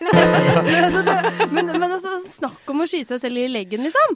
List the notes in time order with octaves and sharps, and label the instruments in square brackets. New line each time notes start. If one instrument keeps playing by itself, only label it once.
[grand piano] F3 D#4 A4 B4 D#5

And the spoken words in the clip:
ja. altså, men, men altså, snakk om å skyte seg selv i leggen, liksom.